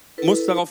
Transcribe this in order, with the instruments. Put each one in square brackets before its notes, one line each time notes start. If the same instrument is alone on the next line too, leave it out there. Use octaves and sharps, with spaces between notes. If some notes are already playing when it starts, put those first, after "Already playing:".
[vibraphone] E4 A4 B4